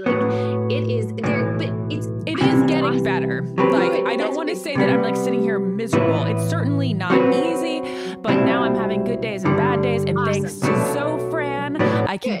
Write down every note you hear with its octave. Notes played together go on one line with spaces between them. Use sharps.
A2 F#3 B3
B1 A2 E3
C2 C3 E3
F#3 C4 G4 B4
C3 G3 B3
A2 E3 B3 E4 B4
F#3 C4 F#4 B4
C2 B2 G3 C4 E4
G2 D3 G3
B1 B2 F#3 A3 D4
B1 A2 F#3 B3 D4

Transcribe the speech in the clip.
Like, it is there, but it's, It I is getting awesome. better. Like Good. I don't want to say that I'm like sitting here miserable. It's certainly not easy, but now I'm having good days and bad days. And Awesome. thanks to Zofran, I can Good.